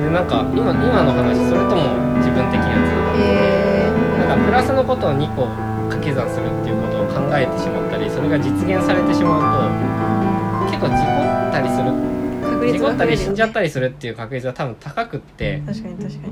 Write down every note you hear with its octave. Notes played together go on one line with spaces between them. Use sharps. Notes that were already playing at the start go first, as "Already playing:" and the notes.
Already playing: E2 G2 A3
A3
C3
C3
E2
B2 E5
B4
B2
A4
B2 B4
G3 D5
B2
B2
E2
G3
E2
E2 B4
A4
G3
B4
E2 B4
B4
E2 C5
A3 C5
B4
E2 A4
E2 B4
E2 B4
B4
E2 A4
A2
A2
A2
G3
G3
A2
E3 A4
B4
E3
B4
E3
C5
A2 A4
A2
C5
E3
C5
F#2 C5
D5
E3
E5
G3
A4
F#2 B4
A4
E3
A4
F#2 B4
G2
G2
E3
D5
G2 C5
D5
G2
A5
E3
C6
A2 D6
E3
G3
A2
G3
A2
C6
G3 B5
B2
G5
B2 F#5
G3 E5
G3
B2
D3
F#2
F#2
D3 D5
D3
F#2
A3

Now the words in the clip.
でなんか今今の話それとも自分的にはつながってて、へえなんかプラスのことを2個掛け算するっていうことを考えてしまったりそれが実現されてしまうと 結構事故ったりする確率事故ったり死んじゃったりするっていう確率が多分高くって確かに確か